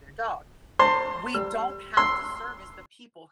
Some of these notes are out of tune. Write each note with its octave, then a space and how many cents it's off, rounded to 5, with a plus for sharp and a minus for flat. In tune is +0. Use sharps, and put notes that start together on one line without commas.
C5 +0 A5 +40 C6 +0
G3 +0 E6 +35
C6 +0 E6 -5